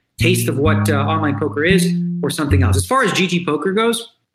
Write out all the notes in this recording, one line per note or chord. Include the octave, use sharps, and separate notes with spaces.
A#2
G#2
F3
F#2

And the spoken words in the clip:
taste of what uh, online poker is or something else. As far as GG Poker goes,